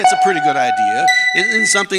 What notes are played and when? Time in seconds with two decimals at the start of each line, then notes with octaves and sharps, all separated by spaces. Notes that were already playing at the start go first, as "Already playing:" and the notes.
0.04 F#5
1.08 B6